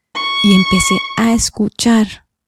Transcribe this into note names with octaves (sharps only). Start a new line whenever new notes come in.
C#6